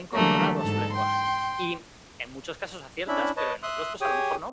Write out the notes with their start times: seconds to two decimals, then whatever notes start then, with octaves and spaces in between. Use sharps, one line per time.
0.13 D3 E3 F#3 G3 A3 A#3
0.58 G#2 A4 A5
0.92 G5 C6
3.08 C#4 D4 E4 E5 B5
3.37 B4 C#5 D#5 A5
3.63 E5 C6 D#6 F#6
4.01 G4 G#4 C#5 G5 G#5 D#6